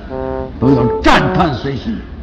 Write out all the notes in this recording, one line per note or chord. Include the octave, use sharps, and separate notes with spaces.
C3
A4
F#3